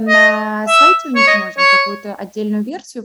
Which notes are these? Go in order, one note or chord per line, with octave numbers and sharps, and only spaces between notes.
D#5
E5
C#5
D#5
C#5